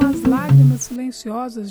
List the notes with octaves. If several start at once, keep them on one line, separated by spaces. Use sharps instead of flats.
C#4
E4
C4
F3
C#3